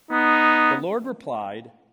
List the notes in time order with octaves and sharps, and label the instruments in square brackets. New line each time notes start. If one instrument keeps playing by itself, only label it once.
[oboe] B3 [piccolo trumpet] D#4